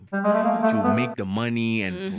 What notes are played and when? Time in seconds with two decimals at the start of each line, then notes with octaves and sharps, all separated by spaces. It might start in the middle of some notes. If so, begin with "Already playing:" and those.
0.13 G3
0.24 G#3
0.34 A3
0.43 A#3
0.63 A3
0.84 B3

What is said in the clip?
Mm. to make the money and Mm-hmm.